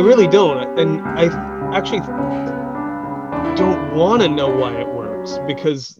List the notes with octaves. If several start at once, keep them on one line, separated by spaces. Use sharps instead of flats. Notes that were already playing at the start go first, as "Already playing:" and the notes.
Already playing: G3 B3
C#4
C#4
G3
C#2
C#2
C#3
C#2
B3
C#3 C#4
B3
D4
C#3
E2 D4
E4
E2 D4
C#3
C#3
C#4
D4 G4
C#4
F#3
C#4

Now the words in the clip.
really don't. And i actually don't want to know why it works because